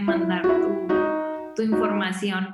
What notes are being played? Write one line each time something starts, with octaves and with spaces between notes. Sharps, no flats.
E4
F#4
E4
D#4 F#4
D#4 F#4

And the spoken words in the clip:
mandar tu, tu información